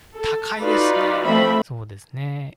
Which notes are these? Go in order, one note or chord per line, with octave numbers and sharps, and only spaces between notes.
A4
D#4 F4 F#4 B4 D5
F3 A3 C4 E5 B5